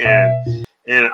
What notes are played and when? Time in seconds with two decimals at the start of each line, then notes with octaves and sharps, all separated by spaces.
0.05 B2 E5
0.46 A#2